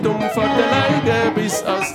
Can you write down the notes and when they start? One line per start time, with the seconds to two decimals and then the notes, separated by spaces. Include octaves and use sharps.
0.22 F#5
0.32 E5
0.40 C#4 D#5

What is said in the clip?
dumm fahrt alleine bis ans